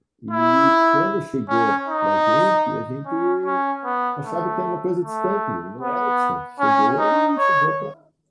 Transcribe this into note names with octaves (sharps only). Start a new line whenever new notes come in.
E4
C#4
D#4
C#4
C#4
B3
A3
A3
B3
C#4
D#4
C#5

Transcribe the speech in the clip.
E quando chegou para a gente, a gente achava que era uma coisa distante, e não era distante. Chegou e chegou para